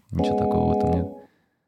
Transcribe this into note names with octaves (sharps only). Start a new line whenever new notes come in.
G#3 B3 C#4